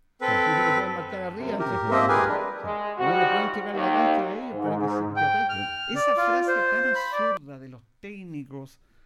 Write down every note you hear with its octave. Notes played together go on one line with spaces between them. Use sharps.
C4 A4 B4
F#2 C3
G4 A#4
F3 A#3 C4 G4 D#5 E5
G4 G#4 A#4 B4 G#5
G3 G#3 D4
G#3
G#2 F3 G3 F#4
D#2
G#2
G5
F6
D5
F4
C5
B5
D5